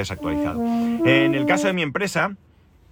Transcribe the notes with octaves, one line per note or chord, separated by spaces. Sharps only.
D4
A#3
E4
D4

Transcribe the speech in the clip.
desactualizado. En el caso de mi empresa,